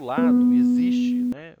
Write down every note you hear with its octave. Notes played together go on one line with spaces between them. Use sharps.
B3